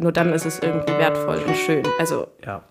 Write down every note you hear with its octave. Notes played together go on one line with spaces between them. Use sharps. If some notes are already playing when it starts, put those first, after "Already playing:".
E3
F#3
D3
D3
F#4
B4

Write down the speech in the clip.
nur dann ist es irgendwie wertvoll und schön. Also, Ja.